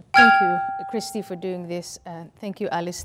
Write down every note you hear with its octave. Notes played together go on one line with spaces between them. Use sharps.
G5 F6 G#6 F7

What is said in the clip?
Thank you, Christie, for doing this. Uh, thank you, Alice.